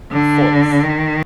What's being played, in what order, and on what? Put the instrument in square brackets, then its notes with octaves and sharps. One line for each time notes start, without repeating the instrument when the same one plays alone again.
[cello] D3
D#3